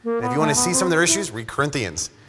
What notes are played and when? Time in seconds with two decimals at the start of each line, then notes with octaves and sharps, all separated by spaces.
0.04 A#3
0.22 B3
0.39 A3
0.56 B3
0.73 C4
1.06 E4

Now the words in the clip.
And if you want to see some of their issues, read Corinthians.